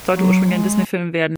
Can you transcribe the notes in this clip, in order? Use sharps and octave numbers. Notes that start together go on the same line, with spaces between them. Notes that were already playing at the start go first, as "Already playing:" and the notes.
F#3
G#3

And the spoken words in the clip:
Sollte ursprünglich ein Disney-Film werden.